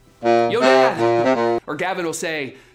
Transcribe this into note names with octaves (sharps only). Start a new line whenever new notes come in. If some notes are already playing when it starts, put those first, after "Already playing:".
A#2
C3
A#2
C3
A#2